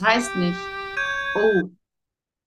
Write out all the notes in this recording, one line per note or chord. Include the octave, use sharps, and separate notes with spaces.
G4
C#5 G6 G#6 D#7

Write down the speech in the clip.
heißt nicht, oh,